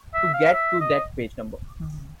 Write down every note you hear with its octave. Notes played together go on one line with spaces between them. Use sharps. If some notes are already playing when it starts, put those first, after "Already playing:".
E5
F5
E5
D#5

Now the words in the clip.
to get to that page number Mhm.